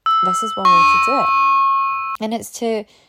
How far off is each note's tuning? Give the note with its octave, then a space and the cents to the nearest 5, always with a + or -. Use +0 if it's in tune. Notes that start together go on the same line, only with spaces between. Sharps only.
E6 +0
C#6 -30